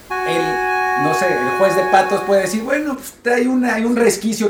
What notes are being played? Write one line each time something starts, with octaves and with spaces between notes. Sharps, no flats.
F#4 G#5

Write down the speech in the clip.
el, no sé, el juez de patos puede decir, bueno, pues, hay, una, hay un resquicio